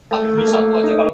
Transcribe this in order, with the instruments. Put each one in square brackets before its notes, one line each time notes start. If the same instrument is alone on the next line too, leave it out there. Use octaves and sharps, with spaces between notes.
[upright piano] A3
A#3
A3
D#4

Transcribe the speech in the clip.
Tak beli satu aja kalau